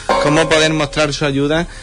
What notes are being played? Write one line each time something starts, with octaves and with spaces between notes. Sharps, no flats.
C4 A#4 C5 C#5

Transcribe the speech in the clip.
cómo poder mostrar su ayuda